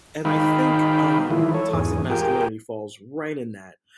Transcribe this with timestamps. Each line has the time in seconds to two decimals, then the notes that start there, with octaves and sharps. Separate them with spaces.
0.25 D#3 G#3 D#4 F5 G5 B5
1.30 D#3 E3 G#3 E4 F4
1.54 A4 C#5
1.73 E2 G#2 G#4
2.10 F4 G4 G#4 A#4 G5